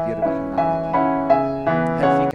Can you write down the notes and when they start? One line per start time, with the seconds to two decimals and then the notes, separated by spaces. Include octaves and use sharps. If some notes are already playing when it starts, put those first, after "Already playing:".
Already playing: E3 E5 G#5
0.22 C#4 E4 B4 E5
0.57 E3 E5 G#5
0.93 C#4 E4 F#5 B5
1.30 C#3 E5 G#5
1.66 E3 B3
2.03 C#3 C#5 F#5